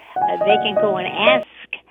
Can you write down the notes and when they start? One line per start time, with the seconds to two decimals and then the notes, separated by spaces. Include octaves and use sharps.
0.16 F#5
0.21 G#5
0.41 D#5
0.49 F#5
0.76 D#5
1.27 D#5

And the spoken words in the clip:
uh, they can go and ask